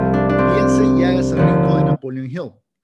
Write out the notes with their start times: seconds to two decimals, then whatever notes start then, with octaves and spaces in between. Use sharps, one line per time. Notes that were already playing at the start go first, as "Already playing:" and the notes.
Already playing: C2 C3 F3 F4 G4 A4
0.14 D4
0.29 D4
0.38 C4
1.37 D#2 D3 F3